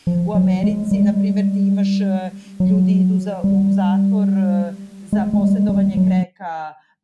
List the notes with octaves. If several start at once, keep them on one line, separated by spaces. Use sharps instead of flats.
F3
F#3
G#3
G3
G#3
G3
F#3
G3
G#3
G#3
G3
G#3
G3
F#3